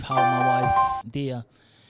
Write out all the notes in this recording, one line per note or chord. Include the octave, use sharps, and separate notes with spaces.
D6
F4 D5 G5 C6
G5 C6
G5 C6
C6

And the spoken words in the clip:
How my wife there.